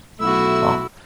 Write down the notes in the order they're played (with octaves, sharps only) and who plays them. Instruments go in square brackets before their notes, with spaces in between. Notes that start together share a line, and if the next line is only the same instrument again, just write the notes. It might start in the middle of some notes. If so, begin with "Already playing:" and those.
[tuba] B1 [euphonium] A3 [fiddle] E4 F#4 [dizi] E6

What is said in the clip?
啊，